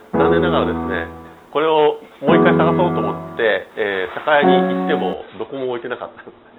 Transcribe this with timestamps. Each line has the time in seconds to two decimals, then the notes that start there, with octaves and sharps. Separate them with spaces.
0.13 E2 E3 B3 G#4
2.27 F#2 E3 G#3 B3
4.42 F#3 C#4 F#4 C#5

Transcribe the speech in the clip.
残念ながらですねこれをもう一回探そうと思って、えー、酒屋に行ってもどこも置いてなかった。